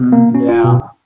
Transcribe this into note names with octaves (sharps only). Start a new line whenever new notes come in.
A#3
C#4
F4
B2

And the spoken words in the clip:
Mhm, Yeah.